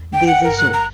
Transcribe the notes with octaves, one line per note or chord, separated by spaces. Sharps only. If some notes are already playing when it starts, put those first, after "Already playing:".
G5
F#5
A#4
F#6
A#5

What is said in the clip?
desejou.